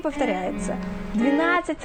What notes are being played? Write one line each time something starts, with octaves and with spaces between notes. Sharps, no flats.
D4
F#3 G#3
D4 G#4 A#4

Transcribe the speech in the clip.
повторяется 12